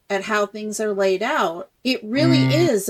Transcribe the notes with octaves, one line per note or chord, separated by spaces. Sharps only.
C3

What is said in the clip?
at how things are laid out, it really is